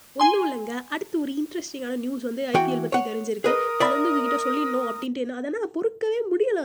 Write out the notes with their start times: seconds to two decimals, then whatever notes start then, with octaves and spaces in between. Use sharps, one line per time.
0.20 G#5 C6
2.54 E3 F#4 G5
2.92 C#5 F#5
3.44 G#4 A#4 B4 D#5 D#6
3.80 D5 E5 B5